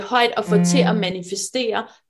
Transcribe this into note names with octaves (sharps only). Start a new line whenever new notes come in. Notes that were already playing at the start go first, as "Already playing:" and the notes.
F3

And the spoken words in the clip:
højt og få til at manifestere